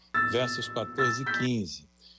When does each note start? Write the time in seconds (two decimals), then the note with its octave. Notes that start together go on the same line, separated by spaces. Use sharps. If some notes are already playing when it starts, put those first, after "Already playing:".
0.14 E6 A6
0.98 E6 A6
1.26 G6 B6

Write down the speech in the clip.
versos 14 e 15.